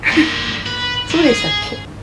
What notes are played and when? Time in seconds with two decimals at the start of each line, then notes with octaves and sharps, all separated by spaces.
0.12 A#2 D3
0.66 B4
1.11 D#3
1.24 G#4